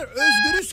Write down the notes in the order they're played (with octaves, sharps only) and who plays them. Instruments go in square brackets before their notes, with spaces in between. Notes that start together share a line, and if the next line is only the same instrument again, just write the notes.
[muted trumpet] G#5